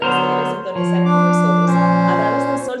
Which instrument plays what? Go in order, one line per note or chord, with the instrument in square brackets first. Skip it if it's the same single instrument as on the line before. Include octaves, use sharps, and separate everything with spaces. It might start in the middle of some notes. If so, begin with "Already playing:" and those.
[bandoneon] D3 F#3 B3 [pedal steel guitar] A#4 C5
[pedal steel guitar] F3 [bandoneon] C#5
[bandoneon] D4 D6
A#2 C#4 C5